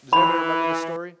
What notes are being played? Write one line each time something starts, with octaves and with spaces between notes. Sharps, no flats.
E3 B5